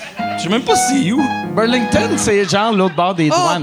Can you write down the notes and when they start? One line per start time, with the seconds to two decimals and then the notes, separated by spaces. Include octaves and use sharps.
0.19 G#2 F5
0.43 F3
0.68 B3 F#5
0.93 G#2
1.18 G#2 G#5
1.43 F3
1.68 B3 G#5
1.93 G#2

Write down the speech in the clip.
Je sais même pas c'est où. Burlington, c'est genre l'autre bord des Ah, douanes.